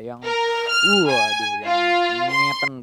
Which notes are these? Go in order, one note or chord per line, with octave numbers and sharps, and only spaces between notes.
A#4
F6
G#5
F4
C6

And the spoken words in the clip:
yang waduh, yang ngeten